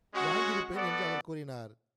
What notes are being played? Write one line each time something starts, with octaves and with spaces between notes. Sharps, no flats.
G#3 C#4 F#4
B3 F#4 A4 D5 F#5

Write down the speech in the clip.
வாங்கியிருப்பேன் என்று அவர் கூறினார்.